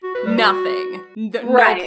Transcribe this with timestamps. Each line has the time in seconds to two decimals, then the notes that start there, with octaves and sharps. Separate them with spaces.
0.03 F#4
0.15 B4
0.26 G3
0.37 F#4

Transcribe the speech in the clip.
Nothing. N- Right.